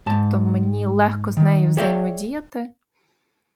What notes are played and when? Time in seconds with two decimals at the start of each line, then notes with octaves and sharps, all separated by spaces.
0.06 G#2 A5
1.37 D#3
1.77 G#4 C#5 D5 E5 F5 G5